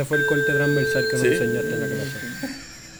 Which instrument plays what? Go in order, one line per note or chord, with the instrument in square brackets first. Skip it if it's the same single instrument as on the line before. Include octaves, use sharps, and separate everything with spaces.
[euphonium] A4 [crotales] G6